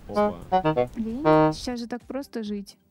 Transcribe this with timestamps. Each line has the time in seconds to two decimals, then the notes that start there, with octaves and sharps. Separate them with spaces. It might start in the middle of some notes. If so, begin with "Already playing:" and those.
0.16 G#3
0.52 F#3
0.65 D#3
0.76 B2
1.25 D#3